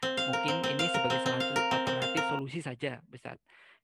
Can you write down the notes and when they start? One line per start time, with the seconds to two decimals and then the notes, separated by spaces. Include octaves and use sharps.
0.03 C4
0.17 F5
0.33 A#4
0.48 C4
0.64 C4
0.79 F5
0.94 A#4
1.10 C4
1.26 C4
1.40 F5
1.56 A#4
1.71 C4
1.87 C4
2.02 F5
2.17 A#4